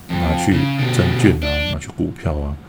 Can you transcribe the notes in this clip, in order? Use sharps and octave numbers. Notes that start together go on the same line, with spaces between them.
F2
C#3
B2 D3
D4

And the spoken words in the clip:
拿去证券啊，拿去股票啊。